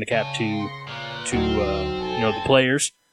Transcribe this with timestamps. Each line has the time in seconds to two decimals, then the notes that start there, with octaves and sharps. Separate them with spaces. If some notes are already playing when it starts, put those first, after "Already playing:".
0.12 C#3 G5 A5
0.52 C6 A#6 C#7
0.88 A#2 B4 F#6
1.32 D2 F#3 C4 D#4 F#4 C6 F6
1.98 F1 A4 G5 G#5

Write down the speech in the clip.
the cap to to uh, you know the players